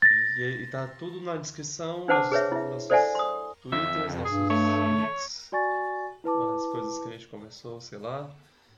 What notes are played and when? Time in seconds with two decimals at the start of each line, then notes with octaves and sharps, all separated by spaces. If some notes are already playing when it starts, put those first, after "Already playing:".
0.02 A6 A#6
2.08 D4 B4 C5 F#5 A5 D6
2.32 G#4 B4 C#5 E5
2.52 E4 E5
2.90 A4 C5 D5 E5 F#5 G#5
3.15 C6 D#6
3.72 F2 E5
4.25 G2 G#4
4.50 A3 C#5
5.52 F#4 D5 G#5 C#6 A6
6.24 E4 B4 A5 D6